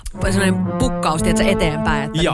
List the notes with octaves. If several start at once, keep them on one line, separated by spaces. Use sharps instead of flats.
A1 G#2 F#3
F3
A1 G#2 A3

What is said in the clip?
semmoinen pukkaus, tiedätkö, eteenpäin, että Joo.